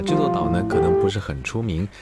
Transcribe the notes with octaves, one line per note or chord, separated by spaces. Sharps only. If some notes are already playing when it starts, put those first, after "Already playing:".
Already playing: G3
F3 F4
A2
A3 G4